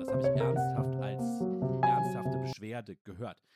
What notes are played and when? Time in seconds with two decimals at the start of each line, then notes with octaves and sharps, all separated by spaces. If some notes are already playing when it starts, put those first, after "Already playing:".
Already playing: C4
0.08 C5
0.14 C3
0.24 C#5
0.35 C3
0.40 A#4
0.56 C3 F#5
0.77 C3
0.98 C4
1.19 A#3
1.40 F#3
1.62 C3
1.83 F#3 G#5
2.04 F#3
2.25 C3